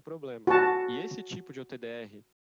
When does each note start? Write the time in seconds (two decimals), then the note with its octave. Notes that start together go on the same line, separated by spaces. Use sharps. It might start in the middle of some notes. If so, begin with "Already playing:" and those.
0.47 F#4 A5